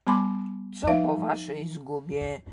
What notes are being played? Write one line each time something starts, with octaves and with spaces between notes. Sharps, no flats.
G3 B3 G#5 B5 C6 D6
F3 D#4 B4 E5 F5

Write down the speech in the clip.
Co po waszej zgubie?